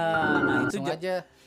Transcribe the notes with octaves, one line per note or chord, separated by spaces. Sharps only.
F6
A2 F#3 A3 D4 F#6
F6
F#6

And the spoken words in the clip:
Gitu. nah itu Langsung ja- aja